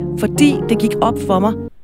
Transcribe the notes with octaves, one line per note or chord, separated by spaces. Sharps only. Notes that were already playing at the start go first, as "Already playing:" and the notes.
Already playing: D2 D3 F3 F#3 F4
D2 D3 F3 F#3 G#3 F#4
G#4
A#4
G#3 G#4
F#1 F#2 D3
A#3 A#4